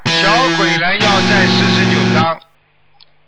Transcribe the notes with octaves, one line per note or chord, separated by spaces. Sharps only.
E3
A#2 F#3